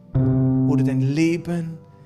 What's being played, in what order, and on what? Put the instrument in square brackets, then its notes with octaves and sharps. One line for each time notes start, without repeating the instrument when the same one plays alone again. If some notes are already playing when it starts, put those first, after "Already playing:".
[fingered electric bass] C3